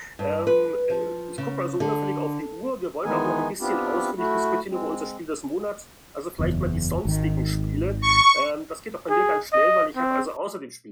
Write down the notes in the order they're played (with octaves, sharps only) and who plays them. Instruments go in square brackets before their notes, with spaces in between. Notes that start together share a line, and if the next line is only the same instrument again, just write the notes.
[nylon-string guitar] G2
B4
F3
C#3
D3
[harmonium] D#3 E3 G#3 B3 D#4 G#5
B3 C4 D4 E4 F4 G4
A3 E4 F#4
G#3 C4
[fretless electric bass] F#1 E2
G#1 D#3
[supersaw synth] C#6
[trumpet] G#4
D#5
C4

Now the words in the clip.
Ähm, äh, ich gucke mal so unauffällig auf die Uhr. Wir wollen auch noch ein bisschen ausführlich diskutieren über unser Spiel des Monats. Also vielleicht mal die sonstigen Spiele. Ähm, das geht auch bei mir ganz schnell, weil ich habe also außer dem Spiel